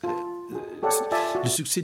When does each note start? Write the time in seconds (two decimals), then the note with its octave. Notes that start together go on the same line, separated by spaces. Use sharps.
0.04 F4 A5
0.53 F#4 G#4
0.83 G4 A4 C#5 D5 F#5
1.12 F4 D5 E5 G#5 A5
1.35 F#4